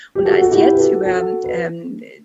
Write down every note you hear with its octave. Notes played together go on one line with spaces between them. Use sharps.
G4
F#4 A4
F#4
E4 G4
B4
F#4 A4
F#4 A4
B4